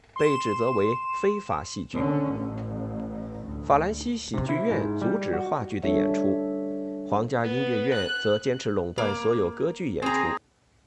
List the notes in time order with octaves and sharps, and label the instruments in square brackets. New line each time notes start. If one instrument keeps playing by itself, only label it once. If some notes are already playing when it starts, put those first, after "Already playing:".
[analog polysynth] C6 E7
[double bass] D3 C#4
A1 A2
D2
[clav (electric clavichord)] C3
E4
G#2
G3
F#4
[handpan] G3 D4 A4 C#5 E5
[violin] B3
F#6
[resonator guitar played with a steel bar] A#3
[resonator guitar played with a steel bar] C4 A#5 [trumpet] G#4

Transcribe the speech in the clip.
被指责为非法戏剧。法兰西喜剧院阻止话剧的演出，皇家音乐院则坚持垄断所有歌剧演出。